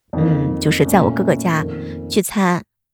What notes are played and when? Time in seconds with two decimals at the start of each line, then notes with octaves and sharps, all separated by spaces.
0.13 F2 D#3 A#3 D#4
0.84 A#2 A3 C#4
1.57 F2 D#3 A#3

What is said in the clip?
嗯，就是在我哥哥家聚餐，